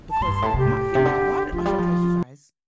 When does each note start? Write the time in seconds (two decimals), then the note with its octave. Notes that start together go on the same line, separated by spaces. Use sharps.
0.11 A5
0.20 A2 C6
0.27 G2
0.34 C6
0.42 A2 A5
0.54 C3 G4
0.65 A2
0.95 C3
1.05 D3
1.52 F3 F4
1.66 G3
1.78 F3